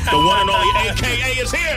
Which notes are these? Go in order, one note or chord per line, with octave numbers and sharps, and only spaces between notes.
B5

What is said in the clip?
The one and only AKA is here.